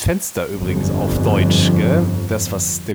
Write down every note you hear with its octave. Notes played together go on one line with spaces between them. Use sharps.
G1 F2